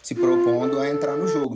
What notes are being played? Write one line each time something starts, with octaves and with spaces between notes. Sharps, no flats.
F4
A4